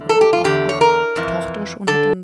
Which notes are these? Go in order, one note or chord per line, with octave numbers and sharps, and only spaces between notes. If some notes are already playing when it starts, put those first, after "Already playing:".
Already playing: E2 D3
A4
G4
F4
E2 D3 G4
C#5
A#4
F2 E3
D3 A4